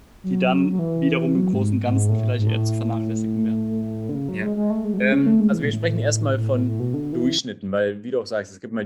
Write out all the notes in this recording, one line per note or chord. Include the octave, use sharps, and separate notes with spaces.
F#3
F#3
E3
F#3
G#2
A2
G#2
A2
G#2
A2
D3
C#3
F#3
G#3
G#3
A3
G#3
F#3
G#3
C#4
A3
G#3
E3
B2
A2
A2
A2
A2
A2
B2
D3
E3